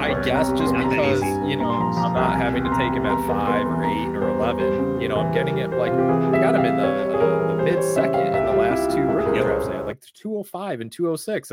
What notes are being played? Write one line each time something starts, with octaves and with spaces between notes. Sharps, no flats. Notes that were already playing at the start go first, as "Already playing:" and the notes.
Already playing: C2
E2 C#5
C3
A#5
G3
C6
E2
G3 A#5
G2
G3 G#5
G2
A#2 A#5
C6
F3 A#5
F3 A#5
C2
A#5
C3 G#5
E2
C6
C3 A#5
G3
C6
E2 A#5
E2
E2 C6
E3
E2 A#5
G3
E2 C5
E2
G3 C5
C#3
G3
E3
G3 A#4
G3
G3 C5
C3 F4
G4
E3 G#4
G3
E5
G3
F5
G3
G3 C#5
G3
G#4
E3 A#4
E3
G3 C5
C5
G3 C#5
C#3 E5
G3 F5
C2 E5
G4
G3 F4
G3 E4
G3 F4
C#2 E5
G#4
C#2 A#4
C5
C#2 C#5
C#2